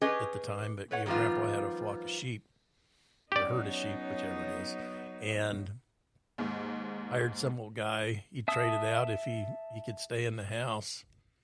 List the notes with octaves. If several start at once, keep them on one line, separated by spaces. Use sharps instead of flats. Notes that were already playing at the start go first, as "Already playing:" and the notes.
C#4 G4 G#4 B4 D#5
B4 C#5 F#5
D#3 F3 G3 B3 F4
F#3 B3 C#4 D#4 G4 D5
D#2 G#2
E5 A5 D#6 E6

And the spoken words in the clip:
at the time, but you know, Grandpa had a flock of sheep or herd of sheep, whichever it is, and hired some old guy. He traded out if he he could stay in the house,